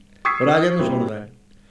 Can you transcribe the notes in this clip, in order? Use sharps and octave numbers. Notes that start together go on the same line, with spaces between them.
C#6 D#6 E6 G#6 B6 C7
G3 A#3 C4 E4 F#4